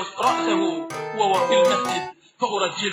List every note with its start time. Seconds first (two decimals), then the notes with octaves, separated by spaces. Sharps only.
0.23 E4 F5
0.90 D#3 A4
1.34 F3 B4 C5
1.65 B3 C#5
1.85 F#4 A5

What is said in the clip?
رأسه وهو في المسجد